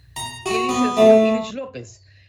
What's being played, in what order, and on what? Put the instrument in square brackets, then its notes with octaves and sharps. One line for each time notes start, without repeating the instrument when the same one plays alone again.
[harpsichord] A#5
F#4
B3
A3